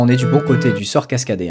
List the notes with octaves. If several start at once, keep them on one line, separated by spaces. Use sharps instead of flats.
B4
E3 A4
D3 B4
D3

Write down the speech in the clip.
on est du bon côté du sort cascadé.